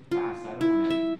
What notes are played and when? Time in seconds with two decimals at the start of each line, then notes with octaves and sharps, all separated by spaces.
0.11 F4
0.61 E4
0.90 E5